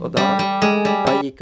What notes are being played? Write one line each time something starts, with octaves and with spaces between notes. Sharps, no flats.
G3
G3
G#3
G3
G3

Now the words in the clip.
Og da da gikk